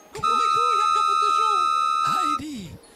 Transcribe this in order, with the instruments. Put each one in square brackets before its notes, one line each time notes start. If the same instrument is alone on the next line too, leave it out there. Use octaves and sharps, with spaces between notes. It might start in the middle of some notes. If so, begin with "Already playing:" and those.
[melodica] D#6 E6